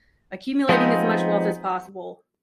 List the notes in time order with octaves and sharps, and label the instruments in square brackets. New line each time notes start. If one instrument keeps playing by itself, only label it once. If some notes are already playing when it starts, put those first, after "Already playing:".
[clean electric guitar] F3 G#3 B3 C4 D#4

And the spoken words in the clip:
accumulating as much wealth as possible.